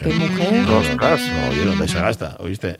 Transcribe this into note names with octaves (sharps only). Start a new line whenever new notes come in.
A3
G3
F#3
G3
G3
A3
B3
B3
A3
G3
F#3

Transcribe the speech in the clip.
qué mujer. No, no, no, no, oye, ¿dónde se gasta? ¿Oíste?